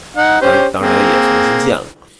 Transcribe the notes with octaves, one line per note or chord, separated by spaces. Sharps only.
D#4 F#5
C#4 G4 C5
A#3 C4 G#4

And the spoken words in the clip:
啊，当然当然也重新建了，